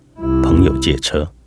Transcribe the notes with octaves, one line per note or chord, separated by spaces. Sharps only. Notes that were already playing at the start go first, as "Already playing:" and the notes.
C2 E4